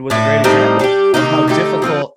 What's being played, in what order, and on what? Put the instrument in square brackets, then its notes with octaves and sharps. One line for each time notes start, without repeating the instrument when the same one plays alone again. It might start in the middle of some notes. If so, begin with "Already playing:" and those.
[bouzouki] A2 A3 D4
A2 G3 C4 D#4
G3 D4 G4
C3 D#3 A#3 D#4
D3 A3 D#4 G4
F3 C4 F4 A4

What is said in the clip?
was a great example of how difficult